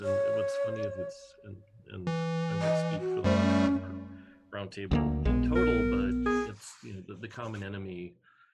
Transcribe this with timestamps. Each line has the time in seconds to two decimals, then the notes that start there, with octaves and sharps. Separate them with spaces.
0.03 C#5
2.07 E3
2.62 D#5
2.99 F#4
3.24 F#2 G3 A3 C5
3.40 C#4
4.91 D2 G3 A#3
5.25 A#1 G#3 B3
5.56 A#4
6.26 G#4